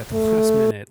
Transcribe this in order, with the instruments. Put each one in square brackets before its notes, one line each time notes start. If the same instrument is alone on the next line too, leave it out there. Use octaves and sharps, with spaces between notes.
[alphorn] A3